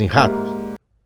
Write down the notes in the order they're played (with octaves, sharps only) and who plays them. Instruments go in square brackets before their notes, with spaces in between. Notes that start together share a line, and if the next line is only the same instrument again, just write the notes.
[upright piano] G#2 G3 A#3 E5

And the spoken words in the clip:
em ratos.